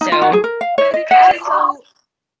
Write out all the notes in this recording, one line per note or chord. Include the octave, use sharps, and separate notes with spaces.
D#4
F4
F#4
G#4
A#4
F5
C#5
D#5
F#5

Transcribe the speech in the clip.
So, but it also,